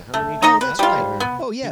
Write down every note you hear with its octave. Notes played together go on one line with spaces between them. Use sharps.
A3
D#4 C#5 D#5 A#5
B4
G3 F4
B3